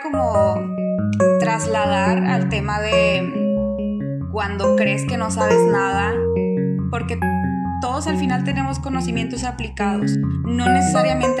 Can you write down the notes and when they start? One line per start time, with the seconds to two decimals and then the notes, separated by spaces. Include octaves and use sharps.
0.13 F2 D#5
0.34 G#2 D#5
0.56 F#3
0.78 F#3
0.98 G#2
1.20 F#3 C#5
1.42 D#3
1.63 F#2
1.85 F#2
2.06 F#3
2.28 C#3
2.49 D#2
2.71 D#2
2.92 F3 C#5
3.14 C3
3.35 G#3
3.57 C2
3.79 G#3
4.00 C#3
4.21 F2
4.43 F2
4.64 G#3 C5
4.85 C#3
5.08 F#2
5.28 F#2
5.41 C5
5.50 F3 A#4
5.72 C3
5.93 F2
6.15 F2
6.36 F#3
6.57 C#3
6.79 F2
7.01 F2
7.22 F#3 G#5
7.44 C3
7.65 F2
7.86 F2
8.08 F#3
8.30 C#3
8.51 D#2
8.72 D#2
8.93 F3
9.15 C3
9.37 C2
9.59 C2
9.80 G#3
10.02 C#3
10.23 F2
10.45 F2
10.66 F#3 F#5
10.87 D#3
10.95 D#5
11.09 D#2
11.23 C5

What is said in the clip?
como trasladar al tema de cuando crees que no sabes nada porque todos al final tenemos conocimientos aplicados, no necesariamente